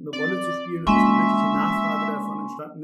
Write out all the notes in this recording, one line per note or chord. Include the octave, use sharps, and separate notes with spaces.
C4 D5
G#3 A#3 C#4 F4 E5 G#5 C6 C#6